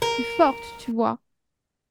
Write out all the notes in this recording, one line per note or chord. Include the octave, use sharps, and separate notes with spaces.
A#4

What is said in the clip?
plus fortes, tu vois.